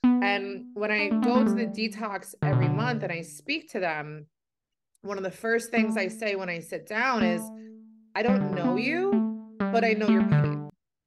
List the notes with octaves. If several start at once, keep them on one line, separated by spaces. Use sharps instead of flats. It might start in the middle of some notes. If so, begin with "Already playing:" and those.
B3
D4
A3
B3
A3
G3
D3
B2
D3
A3
A3
G3
D3
D3
B3
A3
G3
A3
G3
D3
D3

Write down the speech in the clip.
And when I go to the detox every month and I speak to them, one of the first things I say when I sit down is, I don't know you, but I know your pain,